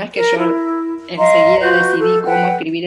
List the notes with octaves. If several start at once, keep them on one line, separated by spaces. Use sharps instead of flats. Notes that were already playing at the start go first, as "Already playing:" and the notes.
A#4
E4
D#5 F5 A#5 C6
F4 F#4 B4 G6
A4
B4 F#5 G5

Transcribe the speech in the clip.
es que yo enseguida decidí cómo escribir